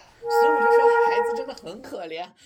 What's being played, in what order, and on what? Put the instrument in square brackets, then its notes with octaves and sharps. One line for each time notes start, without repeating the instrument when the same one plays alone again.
[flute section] A#4 G#5